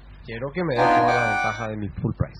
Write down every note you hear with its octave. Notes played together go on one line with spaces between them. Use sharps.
B3 D4 D#4 F4 G5 G#5
F#5 G5 D6